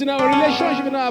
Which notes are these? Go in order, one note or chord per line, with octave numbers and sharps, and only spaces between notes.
D4
C#4
B3
C#4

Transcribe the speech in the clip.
in our relationship, in our